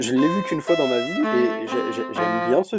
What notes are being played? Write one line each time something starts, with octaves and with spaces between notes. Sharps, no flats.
C5
E5
A3
C4
F3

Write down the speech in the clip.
je ne l'ai vu qu'une fois dans ma vie et j'ai- j'ai- j'aime bien ce